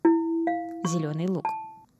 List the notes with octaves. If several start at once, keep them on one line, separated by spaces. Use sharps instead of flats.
E4
F5
C#6
A5